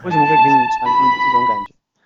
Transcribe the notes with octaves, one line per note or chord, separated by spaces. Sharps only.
A5
B5